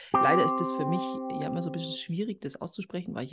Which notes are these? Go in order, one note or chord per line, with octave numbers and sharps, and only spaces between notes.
C4 G4